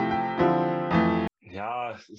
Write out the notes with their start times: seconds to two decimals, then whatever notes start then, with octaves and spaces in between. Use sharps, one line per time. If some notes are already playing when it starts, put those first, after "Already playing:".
Already playing: C3 F3 A3 E4 G5
0.11 G5
0.38 D3 F3 C4 E4
0.91 F2 E3 A3